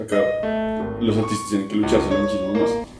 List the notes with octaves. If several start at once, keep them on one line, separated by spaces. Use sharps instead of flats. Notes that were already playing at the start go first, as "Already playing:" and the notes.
D#5
A3
G#1
C#6
C#2
C#5
A#3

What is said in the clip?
Acá los artistas tienen que luchársela muchísimo más.